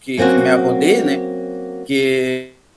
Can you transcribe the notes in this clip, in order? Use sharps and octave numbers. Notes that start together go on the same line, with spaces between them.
F#3 A#3 C4 C#4 F#4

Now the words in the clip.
que, que me arrodei, né? Que